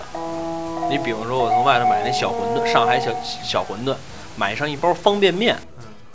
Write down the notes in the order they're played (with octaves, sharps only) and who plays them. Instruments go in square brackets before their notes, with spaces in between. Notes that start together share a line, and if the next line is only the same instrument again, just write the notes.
[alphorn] E3 [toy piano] E5
[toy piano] E5
F5
F5
F#5
G5
[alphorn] G#3 [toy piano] F#5
[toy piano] G5
[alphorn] A#3
[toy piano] F#5
G5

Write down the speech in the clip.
啊你比方说，我从外头买那小馄饨，上海小小馄饨，买上一包方便面，